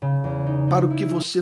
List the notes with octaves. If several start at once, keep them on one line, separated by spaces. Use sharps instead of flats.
C#3
E2
D#4
D#4
E4